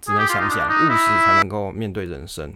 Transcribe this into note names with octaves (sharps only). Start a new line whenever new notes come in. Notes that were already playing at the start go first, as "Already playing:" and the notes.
G#4
G4
F4
D#4
D4
D#4
E4